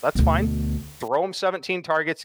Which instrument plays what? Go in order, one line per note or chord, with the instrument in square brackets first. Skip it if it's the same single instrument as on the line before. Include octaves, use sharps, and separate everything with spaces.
[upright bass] D2 B2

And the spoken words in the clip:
That's fine. Throw him 17 targets.